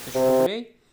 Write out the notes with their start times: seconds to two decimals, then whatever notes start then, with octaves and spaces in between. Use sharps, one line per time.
0.15 C3